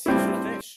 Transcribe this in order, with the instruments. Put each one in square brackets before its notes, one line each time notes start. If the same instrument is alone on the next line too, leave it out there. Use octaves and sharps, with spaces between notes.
[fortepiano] A2 G3 C4 E4